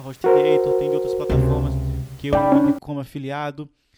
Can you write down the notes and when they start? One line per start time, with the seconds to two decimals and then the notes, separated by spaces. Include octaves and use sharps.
0.24 F#4 A#4 C5
1.29 C#2 C3
2.33 D#4 D5 G5 B5
2.52 C#4 D4